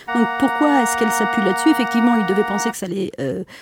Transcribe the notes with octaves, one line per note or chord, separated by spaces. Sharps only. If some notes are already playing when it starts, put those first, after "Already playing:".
A#3 F#5 A#5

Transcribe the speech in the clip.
Donc pourquoi est-ce qu'elle s'appuie là-dessus? Effectivement, ils devaient penser que ça allait euh,